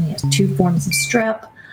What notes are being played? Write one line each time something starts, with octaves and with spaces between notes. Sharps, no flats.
C#3
D7